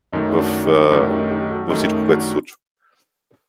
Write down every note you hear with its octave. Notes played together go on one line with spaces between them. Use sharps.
F#2 D#3 A3 D#4
D4 F#4
D#4 G4
F#2 D#3 A3 D4 F#4
D#4 G4
D#4 G4
F#4 A4
F#2 D#3 A3 D#4 G4
D4 F#4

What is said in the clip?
в, във всичко, което се случва.